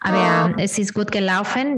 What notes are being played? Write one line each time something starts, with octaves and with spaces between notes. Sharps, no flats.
A3 A#3 D#4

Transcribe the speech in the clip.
Aber ja, es ist gut gelaufen.